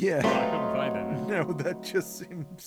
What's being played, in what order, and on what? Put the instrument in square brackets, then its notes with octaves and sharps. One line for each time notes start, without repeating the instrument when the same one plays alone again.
[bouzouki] F#3 D#4 F4 [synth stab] G3 C4 B4 [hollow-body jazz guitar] A3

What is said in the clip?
Yeah. But I couldn't find anything. No, that just seems.